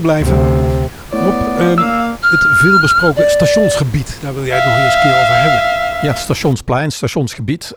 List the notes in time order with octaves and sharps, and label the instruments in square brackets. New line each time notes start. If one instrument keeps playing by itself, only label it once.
[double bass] D2 C3
[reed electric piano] A3 E4 C#5 [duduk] B3 [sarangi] D5
[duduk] A#3 [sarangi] F5 [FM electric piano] E6
[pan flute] F6
D5
[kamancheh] E5 F5